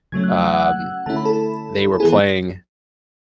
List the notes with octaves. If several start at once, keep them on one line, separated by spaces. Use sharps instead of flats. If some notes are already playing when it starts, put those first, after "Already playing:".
C#3 F#3 A3 C#4 G#6
F#6
E6
F#5 F#6
F#5 F#6
D3 A3 C#4 E4 A5
B5
A4 A5
A5
E3 B3 E4 G#4 G#5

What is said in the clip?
um they were playing